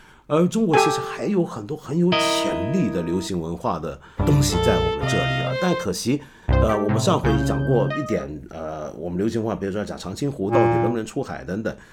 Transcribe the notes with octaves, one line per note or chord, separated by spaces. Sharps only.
G4 A4 G#5
E4 A#4 D#5
C2 G2 D4
A#1 F2 A4
C3 D#5 F5
C5 C6
C2 G2 C5
A3 G4
A2 C3
C2 C#3 G6
D#5
A#2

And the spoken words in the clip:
而中国其实还有很多很有潜力的流行文化的东西在我们这里啊。但可惜。呃，我们上回讲过一点，呃，我们流行话，比如说讲长津湖到底能不能出海等等，